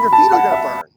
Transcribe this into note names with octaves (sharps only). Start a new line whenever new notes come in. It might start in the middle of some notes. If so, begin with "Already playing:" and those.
Already playing: B5
A5
F#5
E5